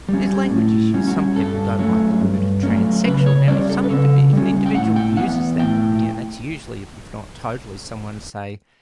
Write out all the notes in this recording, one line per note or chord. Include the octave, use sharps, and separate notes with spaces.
G3 C#4
G4
A2
G3 C#4
F#4
G2 A4
F#3 A3 C#4
G2
F#3 A3 C#4
C#3 B4
C#5
G3 C#4 D5
A4
B4
C#3 A4
G3 C#4
G5
A2 F#5
G5
E3 B3 F#5
A2 G5